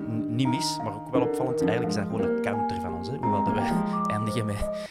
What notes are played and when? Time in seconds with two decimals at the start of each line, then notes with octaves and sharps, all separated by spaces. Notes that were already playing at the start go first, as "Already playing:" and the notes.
Already playing: D#3 G3 D4
0.10 D4
0.45 D#3 A#5
0.80 F5
1.14 D3 A#4
1.38 D#3
1.49 A#4
1.60 D3 F3
1.84 F3 G#3 F5
2.10 C4
2.19 G3 A#3 A#4
2.53 G#5
2.89 G4
3.23 G#3 C4 A#5
3.46 G3 A#3
3.58 A#3 G5
3.70 F3 G#3
3.93 D6
4.28 C5
4.62 D#5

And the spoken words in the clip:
niet mis, maar ook wel opvallend. Eigenlijk is dat gewoon een counter van ons. Hè? Hoewel dat wij eindigen met,